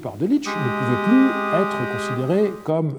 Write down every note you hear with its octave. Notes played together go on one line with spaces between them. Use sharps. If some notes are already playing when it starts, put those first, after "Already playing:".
G#3 G4 D#6